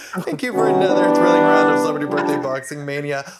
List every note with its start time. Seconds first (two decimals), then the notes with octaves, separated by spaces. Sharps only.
0.52 C3 D#3 B3 C#4 F#4
0.88 E3 G3 B3 D4
2.08 F3 G3 D4